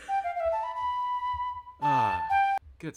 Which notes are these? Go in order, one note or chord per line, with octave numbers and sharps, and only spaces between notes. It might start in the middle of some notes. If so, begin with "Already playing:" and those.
G5
F5
F5
E5
A5
B5
B5
A5
G5